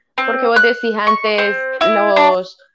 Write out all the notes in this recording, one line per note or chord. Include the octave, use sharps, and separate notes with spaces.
C4
F#6
C#6
C4
E4
D4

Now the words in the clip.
porque vos decís antes, los,